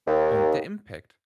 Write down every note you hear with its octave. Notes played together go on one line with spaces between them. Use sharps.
D#2